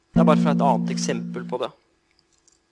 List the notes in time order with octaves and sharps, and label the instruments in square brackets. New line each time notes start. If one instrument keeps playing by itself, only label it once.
[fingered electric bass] F3 A#3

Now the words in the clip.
Det er bare fra et annet eksempel på det.